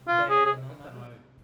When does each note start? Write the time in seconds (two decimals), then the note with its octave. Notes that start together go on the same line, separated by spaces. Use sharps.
0.08 F4
0.30 G#4
0.46 G#4